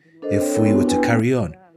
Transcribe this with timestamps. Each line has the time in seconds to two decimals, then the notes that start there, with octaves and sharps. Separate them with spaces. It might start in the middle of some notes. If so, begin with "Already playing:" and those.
0.22 D4 A4 A#4 C5 D#5
0.38 C4 D4 A4 C#5 G5
0.54 B3 E4 A4 A#4 C#5
0.65 G#3 B3 C4 D4 F#4 G4
0.84 D4 E4 B4 G5 G#5
0.98 B3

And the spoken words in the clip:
if we were to carry on,